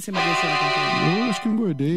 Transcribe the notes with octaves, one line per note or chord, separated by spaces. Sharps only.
F#4 G4 D5 E5 C6 D#6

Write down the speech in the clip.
você emagreceu na campanha? Eu acho que engordei.